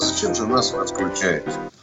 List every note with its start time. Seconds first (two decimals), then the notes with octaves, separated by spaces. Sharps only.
0.02 F2 C3 G3 D#4
0.26 F4
0.49 C3 G3 C4 G4
0.74 B4
0.97 G3 D4 G4 B4 C5
1.46 D#3 G3 B3 F4